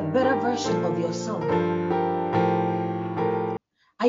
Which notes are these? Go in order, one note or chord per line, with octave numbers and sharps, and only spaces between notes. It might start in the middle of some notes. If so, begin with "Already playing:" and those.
Already playing: G2 D#3
G4 A#4
A#2 F3 A4 C5
A#4
G2 F3 A4 C5
G4 A#4
A2 F3 G4 A#4
A2 F3 G4 A#4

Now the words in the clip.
better version of yourself? Are